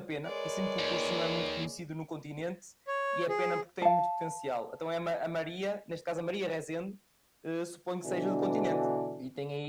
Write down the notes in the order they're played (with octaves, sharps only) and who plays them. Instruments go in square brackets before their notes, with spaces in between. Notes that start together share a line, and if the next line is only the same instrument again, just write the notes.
[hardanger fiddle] G#3 D5 [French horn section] A#4 B4 C#5
[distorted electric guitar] D#2
[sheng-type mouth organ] C#5
G#4
[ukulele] F5 A5
[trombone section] B2 D3 E3 D4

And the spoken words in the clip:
pena, e sinto que o curso não é muito conhecido no continente, e é pena porque tem muito potencial. Então é a Maria, neste caso a Maria Rezende, uh, suponho que seja do continente, e tenha